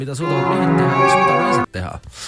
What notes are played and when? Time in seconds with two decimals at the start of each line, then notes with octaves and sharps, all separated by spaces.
0.22 C#3 F#3 F4
0.59 E3
0.91 G4 C#5 G#5 D7
1.24 B3 F4